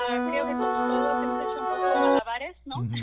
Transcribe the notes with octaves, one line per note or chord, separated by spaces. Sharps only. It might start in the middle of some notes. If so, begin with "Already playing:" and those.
Already playing: B4
B3
E4
B3
F#4 A4
B3
F#4
B3
F#4
A4
F#4
D#5
F#4
C#5
C#4 B4